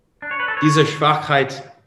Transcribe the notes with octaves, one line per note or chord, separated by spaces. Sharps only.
D4
C#5
B4
A4
C#5